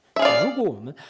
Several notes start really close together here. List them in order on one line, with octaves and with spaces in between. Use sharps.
E5 G#4 F5 D5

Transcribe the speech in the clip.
就如果我们